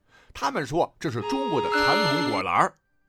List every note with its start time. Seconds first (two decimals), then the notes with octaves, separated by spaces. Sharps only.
1.20 G#4 A#5
1.72 D4 E6 F#6 C7